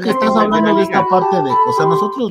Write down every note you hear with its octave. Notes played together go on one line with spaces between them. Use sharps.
C4 C6
E4 B5
F#4 B5
G4 A5
A4 B5
B5
G4 C6